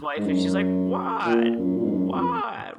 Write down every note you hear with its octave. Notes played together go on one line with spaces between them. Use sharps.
G#2
F#2
A#2
F#2
A#2
G#2
F#2
F2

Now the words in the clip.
wife and she's like what what